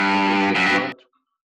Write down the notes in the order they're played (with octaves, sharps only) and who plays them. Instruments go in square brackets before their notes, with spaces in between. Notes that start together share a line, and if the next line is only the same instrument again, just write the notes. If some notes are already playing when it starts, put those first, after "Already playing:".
Already playing: [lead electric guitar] G2
F#2
G2